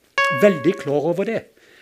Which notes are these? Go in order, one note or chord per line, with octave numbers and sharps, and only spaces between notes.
C#5